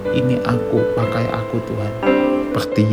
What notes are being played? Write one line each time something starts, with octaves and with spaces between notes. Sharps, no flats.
G3 C4 D4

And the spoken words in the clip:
ini aku, pakai aku Tuhan. Seperti